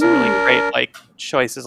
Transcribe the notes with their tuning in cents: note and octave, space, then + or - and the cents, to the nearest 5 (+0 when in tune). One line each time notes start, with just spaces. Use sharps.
D4 -35 A#4 +0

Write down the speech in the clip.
some really great like choices.